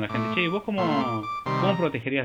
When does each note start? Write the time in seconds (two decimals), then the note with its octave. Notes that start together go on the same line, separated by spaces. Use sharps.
0.09 A2 A3 D6
0.78 A#2 A3 C6
0.91 C6
1.01 D6
1.23 D6
1.46 C3 D#3 G3 C6
1.69 A#5